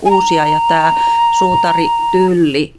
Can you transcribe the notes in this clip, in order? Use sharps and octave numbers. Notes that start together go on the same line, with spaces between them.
G#5
A#5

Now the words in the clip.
uusia ja tämä suutari Tylli